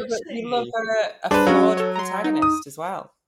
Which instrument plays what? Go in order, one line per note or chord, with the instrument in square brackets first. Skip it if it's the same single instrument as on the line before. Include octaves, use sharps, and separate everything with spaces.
[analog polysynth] G3 G#4 C5 [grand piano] D4 B4
[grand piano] F#3 [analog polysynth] C#4 F#4 F5
[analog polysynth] A4 C#5
A#5 C6
D#4
[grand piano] D#6